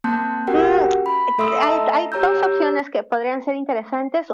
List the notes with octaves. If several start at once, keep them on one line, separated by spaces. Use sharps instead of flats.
A#3 C4 A5 C6 F#6 G6
C#4 F#4 G4 A#4 F#5 G5
B5
A3 A4 E5 C6 D#6 E6
D#5 A5 A#5
G4 C#5 A#5 E6 G6